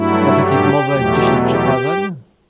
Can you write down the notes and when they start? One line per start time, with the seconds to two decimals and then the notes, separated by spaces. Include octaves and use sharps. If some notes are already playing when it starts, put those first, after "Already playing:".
Already playing: G2 F#3 A3 E4
0.40 G4
0.90 E2 B2 F#3 A3
1.41 G4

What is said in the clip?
katechizmowe 10 przykazań,